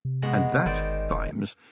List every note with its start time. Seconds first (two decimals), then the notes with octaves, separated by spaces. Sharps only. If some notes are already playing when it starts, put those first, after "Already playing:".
0.05 C3
0.22 B2 G#3 F#5
0.54 C3
0.66 G1 D#3 C5 D5
1.10 E1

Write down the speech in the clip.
And that, Vimes,